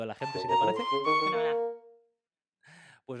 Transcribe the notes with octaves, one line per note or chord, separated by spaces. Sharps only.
A5
F#2
F#2 A#5
A2
C6
C#3
D#3 C#6
D#3
A#3